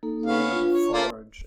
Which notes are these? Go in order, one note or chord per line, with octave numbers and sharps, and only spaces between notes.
A#3 D#4 A4
B3 C#4 F5
D4 F4
C#5
A3 A#3 F4 A5